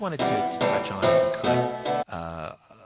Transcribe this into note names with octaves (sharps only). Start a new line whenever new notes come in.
C3 E3 G3 B3
A2 E3 G3
A2 E3 A3 C4
B2 A3 B3
D3 A3 B3